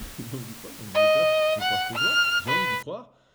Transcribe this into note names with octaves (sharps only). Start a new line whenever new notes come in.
D#5
F#5
F6
B4